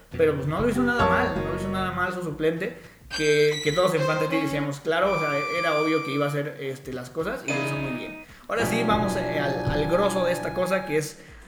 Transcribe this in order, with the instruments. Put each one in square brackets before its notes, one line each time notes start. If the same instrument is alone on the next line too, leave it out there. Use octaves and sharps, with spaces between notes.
[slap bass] F2 B2
F#1 C#3
[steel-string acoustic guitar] B3 G4
[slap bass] A1 F2 C4 [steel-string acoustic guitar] A#4 [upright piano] C#5 A5
[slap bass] F#1 [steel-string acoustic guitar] A#3 F#4 D#5
[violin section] G6
B6
C5
C#4
[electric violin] D6
[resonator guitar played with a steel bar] A#2 A#3 E4 [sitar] E3 G#4 D5 [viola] D#4 [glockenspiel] D#7
[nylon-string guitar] B2 F3 [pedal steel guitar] F#3 E4 G4 [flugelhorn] D4 [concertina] G#5